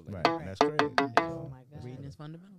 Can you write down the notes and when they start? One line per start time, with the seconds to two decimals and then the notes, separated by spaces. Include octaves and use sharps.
0.25 E3
0.61 D3
0.79 D3
0.98 C#3
1.17 E3